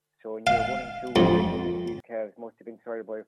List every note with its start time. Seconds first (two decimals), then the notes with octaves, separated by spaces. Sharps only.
0.47 F5
1.16 F2